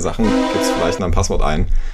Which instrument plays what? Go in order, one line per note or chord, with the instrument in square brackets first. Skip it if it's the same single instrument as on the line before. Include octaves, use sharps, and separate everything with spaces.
[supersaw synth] C4 D#4 [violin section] E4 B4